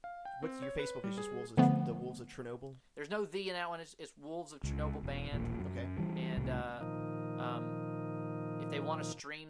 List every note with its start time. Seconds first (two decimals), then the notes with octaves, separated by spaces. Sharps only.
0.04 F5
0.25 G5
0.43 C4
0.62 C#5
0.79 B4
1.04 G3
1.18 G#4
1.57 D3 F3 A3 B3
4.64 C#2
5.03 E1
5.32 D#1 A1 A#2
5.60 F#2
5.98 E3 G3
6.37 C2 A2 C3
6.81 A#2 D#3 F3 D#4